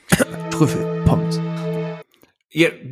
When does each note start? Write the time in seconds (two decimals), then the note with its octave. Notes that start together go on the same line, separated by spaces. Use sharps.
0.19 E3 A4 D#5